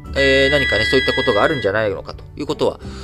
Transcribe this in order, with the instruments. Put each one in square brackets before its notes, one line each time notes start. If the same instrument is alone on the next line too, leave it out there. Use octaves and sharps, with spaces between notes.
[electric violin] G#6 B6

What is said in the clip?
えー、何かね、そういったことがあるんじゃないのかということは、